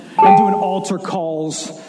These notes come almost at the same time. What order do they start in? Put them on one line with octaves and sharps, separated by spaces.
A5 G#4 G5